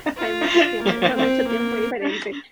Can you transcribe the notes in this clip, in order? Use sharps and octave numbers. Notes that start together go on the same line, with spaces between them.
F4
A#3
C4
A#3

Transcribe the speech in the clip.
fue mucho tiempo, fue mucho tiempo diferente.